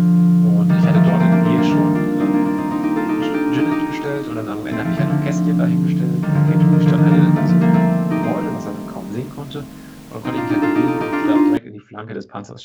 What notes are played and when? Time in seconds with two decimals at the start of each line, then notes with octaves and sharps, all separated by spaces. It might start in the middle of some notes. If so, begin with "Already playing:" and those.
Already playing: D3 F3
0.69 D#3 G3
0.82 D#3 G3
0.94 F3 A3
1.07 G3 A#3
1.19 A3 C4
1.32 A#3 D4
1.45 A3 C4
1.58 G3 A#3
1.71 D#3 G3
1.95 D4 F4
2.20 C4 D#4
2.33 A#3 D4
2.45 A#3 D4
2.58 C4 D#4
2.71 C4 D#4
2.83 D#4 G4
2.96 F4 A4
3.09 D#4 G4
3.21 D4 F4
3.34 D#4 G4
3.58 D#4 G4
3.71 D#4 G4
4.71 A3 C4
4.84 F3 A3
4.97 D3 F3
5.10 D3 F3
6.22 D#3 G3
6.34 D3 F3
6.47 D#3
6.60 D3
6.72 D#3
6.85 D3 F3
6.98 D#3
7.10 G3 A#3
7.36 F3 A3
7.48 F3 A3
7.61 G3 A#3
7.74 A3 C4
8.11 D#4 G4
8.23 C4 D#4
10.25 C4 D#4
10.36 D4 F4
10.50 D#4 G4
10.62 F4 A4
10.75 D#4 G4
10.87 D#4 G4
11.00 D#4 G4
11.12 D4 F4
11.25 D#4
11.35 F4